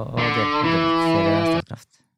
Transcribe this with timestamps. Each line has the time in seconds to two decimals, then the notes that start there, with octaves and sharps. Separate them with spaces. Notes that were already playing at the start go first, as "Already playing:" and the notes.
0.18 D3
0.64 E3